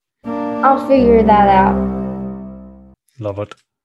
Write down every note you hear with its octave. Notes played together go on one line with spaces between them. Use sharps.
A#3 D4
C2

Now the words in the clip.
I'll figure that out. Love it.